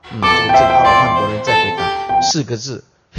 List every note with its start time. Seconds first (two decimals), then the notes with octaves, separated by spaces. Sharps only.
0.23 A4 D6
0.49 G5
0.54 C5 E5
0.70 G5
0.85 D5 C6
1.01 C6
1.16 C5
1.47 A4 A5
1.77 G4
2.09 G5